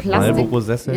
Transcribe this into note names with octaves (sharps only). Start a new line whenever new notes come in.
D#3 G3 A3 B3 E4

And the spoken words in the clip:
Marlboro-Sesseln.